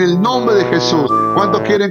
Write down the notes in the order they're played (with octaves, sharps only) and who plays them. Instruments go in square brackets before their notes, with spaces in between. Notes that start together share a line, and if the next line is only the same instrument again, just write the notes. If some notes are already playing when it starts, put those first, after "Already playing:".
Already playing: [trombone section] D2 D3
B1 B2
[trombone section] A1 A2 [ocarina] D6